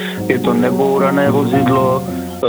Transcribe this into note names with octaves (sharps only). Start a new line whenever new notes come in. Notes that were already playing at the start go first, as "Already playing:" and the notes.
Already playing: F#3 G#4
G#2
F#3 G#4
C#5
F#3
D#5
F#3
A#2
F2 F5
F#3
F2